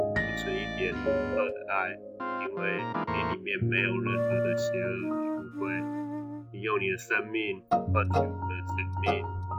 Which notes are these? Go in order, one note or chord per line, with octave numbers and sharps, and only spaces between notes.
A1 D5 A#6
D2 G2 B3 F4
C4 F4
F3
A#2 A#5
E3 G#3 A#3 B3 D4 F4
E2 A2 A#3 A#4 C5 C#6
D5
D#4
D4
C#2 F#2 A#2 A#3 D#5
D3 D#3 G#3 A#3 C#4 D#4
C2 F4 G#4 D5 F#5